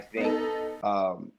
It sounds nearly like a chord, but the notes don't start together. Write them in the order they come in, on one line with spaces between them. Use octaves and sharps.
B3 D#4 A4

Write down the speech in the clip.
think, um,